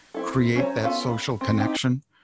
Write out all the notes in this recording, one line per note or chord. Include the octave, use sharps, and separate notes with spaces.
C4 E4 A4
C#4 A#4 C5 C#5 A#5
B3 C#4 F4 A4 F5
B5
C4
C4 D#4 E4 G4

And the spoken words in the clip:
create that social connection